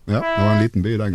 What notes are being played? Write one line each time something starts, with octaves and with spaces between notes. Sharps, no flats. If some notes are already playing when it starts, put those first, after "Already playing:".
E4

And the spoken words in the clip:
Ja, Det var en liten by den gangen.